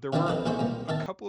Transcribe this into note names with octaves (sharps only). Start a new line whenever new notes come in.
C3 D#3 E3 C4 D4 E4
F3 A4 B4 D#5
A#1 E3 G#4 C5 B5 C#6
C2 A#2
D#3 E5 A5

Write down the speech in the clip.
there were a couple